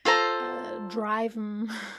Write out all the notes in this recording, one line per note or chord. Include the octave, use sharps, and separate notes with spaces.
F4 A4 C5 A#5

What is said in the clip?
äh, driven,